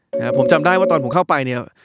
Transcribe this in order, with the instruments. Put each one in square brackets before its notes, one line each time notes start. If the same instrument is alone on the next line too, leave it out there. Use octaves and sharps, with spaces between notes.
[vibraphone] A#3 D4 F#4 C#5
C5
C#5
C#5